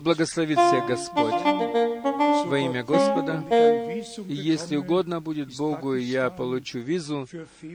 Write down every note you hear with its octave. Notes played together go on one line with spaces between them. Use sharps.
F4
D4
F4
D4
A#3
A#3
C#4
D4
C#4
A#3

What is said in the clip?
благословит всех Господь во имя Господа. И если угодно будет Богу, и я получу визу,